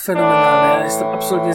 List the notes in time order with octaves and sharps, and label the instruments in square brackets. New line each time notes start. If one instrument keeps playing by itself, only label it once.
[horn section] A2 E3 D4